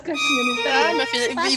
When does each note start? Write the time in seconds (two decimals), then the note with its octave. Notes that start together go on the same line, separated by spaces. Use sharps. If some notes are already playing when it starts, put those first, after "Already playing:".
0.15 D6 D#6
0.53 A#4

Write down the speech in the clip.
caixinhas no Instagram. Ah, minha filha, e